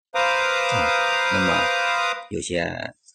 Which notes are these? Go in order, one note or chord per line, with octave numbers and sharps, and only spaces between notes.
B4 C5 F5 A#5 D6 D#6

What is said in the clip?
啊。那么有些